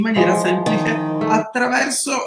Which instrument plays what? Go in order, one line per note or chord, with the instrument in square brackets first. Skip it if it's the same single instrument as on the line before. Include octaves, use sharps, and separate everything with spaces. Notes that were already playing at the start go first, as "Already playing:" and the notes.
[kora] E3 F3 G#3
[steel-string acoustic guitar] D#3
[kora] A3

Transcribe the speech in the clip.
maniera semplice attraverso